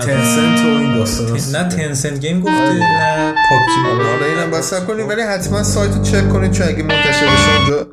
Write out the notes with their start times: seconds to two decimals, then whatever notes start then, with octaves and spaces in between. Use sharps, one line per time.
0.12 A#3 A#4 D#5
2.46 D#4
2.81 A5
3.00 A5
3.17 D#4
3.36 A5
3.67 E4
3.83 F#4
3.99 G4
5.42 G1
6.90 D4
7.26 D2 G2 C#6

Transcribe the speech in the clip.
تنسنت و این داستان نه تنسنت گیم گفته آره. نه پابجی آره موبایل. حالا اینم سب کنیم ولی حتما سایت رو چک کنید چون اگه منتشر بشه اونجا